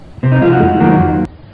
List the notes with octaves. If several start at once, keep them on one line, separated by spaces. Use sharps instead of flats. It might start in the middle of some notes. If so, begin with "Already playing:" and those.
C3 C4
D#4
F3 G#3 F4
F#4
F2
D#3 F#3 A#3
F2